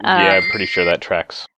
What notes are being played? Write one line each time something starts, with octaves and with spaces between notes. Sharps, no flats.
A#6
C7
C7
D7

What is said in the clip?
yeah, I'm Um, pretty sure that tracks.